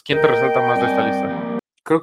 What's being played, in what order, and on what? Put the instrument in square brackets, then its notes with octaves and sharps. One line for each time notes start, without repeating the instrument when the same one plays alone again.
[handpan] A#4 [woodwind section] D#5 G5
[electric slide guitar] G2 G#5 [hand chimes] C4 D5
[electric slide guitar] F3 G3 A#3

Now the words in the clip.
¿Quién te resalta más de esta lista? Creo